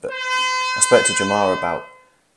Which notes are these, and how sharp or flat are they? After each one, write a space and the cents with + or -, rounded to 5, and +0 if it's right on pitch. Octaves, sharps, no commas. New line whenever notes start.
C5 -40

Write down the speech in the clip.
But I spoke to Jamar about